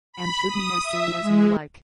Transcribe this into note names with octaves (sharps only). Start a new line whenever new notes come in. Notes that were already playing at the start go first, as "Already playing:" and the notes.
B5
D#6
E5
G#3